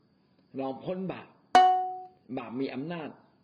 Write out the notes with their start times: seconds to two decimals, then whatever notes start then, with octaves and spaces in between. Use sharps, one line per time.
1.55 F#4